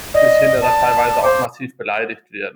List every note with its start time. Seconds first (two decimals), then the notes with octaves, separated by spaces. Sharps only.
0.14 D5 D#5
0.62 A5
1.23 C5 F5 D6